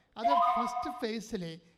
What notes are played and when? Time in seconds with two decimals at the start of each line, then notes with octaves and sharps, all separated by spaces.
0.23 F5
0.29 B5
0.35 C6
0.41 D#6
0.47 F#5